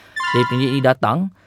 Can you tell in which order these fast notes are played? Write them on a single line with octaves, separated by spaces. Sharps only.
A6 C6 F6 B5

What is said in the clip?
Jadi penyidik ini datang